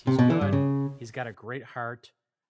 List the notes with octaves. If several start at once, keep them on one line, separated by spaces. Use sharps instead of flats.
C3
B2
E3
G2
C#3